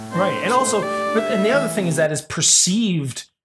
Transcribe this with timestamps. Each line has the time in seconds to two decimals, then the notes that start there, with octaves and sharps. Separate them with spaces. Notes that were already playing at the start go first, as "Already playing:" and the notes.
Already playing: A2
0.13 D4 C5
0.36 A3
0.48 C5
0.60 A3
0.82 G4 D5
1.06 D4
1.18 E5
1.29 A3
1.53 E3
1.76 C3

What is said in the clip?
right. And So- also, but and the other thing is that is perceived